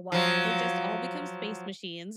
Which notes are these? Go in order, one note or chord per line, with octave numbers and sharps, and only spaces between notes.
F3 F#3